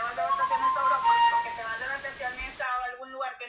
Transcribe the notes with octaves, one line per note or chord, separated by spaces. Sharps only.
F5
C#6
C6
A#5
C6
C6
A#5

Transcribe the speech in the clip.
vas de vacaciones a Europa o que te vas de vacaciones a algún lugar que